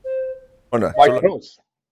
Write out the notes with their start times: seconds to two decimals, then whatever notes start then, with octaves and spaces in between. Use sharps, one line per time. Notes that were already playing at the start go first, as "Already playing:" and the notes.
0.05 C5
0.94 D#5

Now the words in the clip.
on või? Mike Rose.